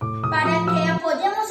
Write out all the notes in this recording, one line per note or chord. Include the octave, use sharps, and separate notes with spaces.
A2 D6
A2 D#6
F3 D#6
F3 E6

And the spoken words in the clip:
para que apoyemos